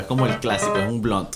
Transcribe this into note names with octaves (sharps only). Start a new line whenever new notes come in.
G#3
G3 A3
G3
G#3
G3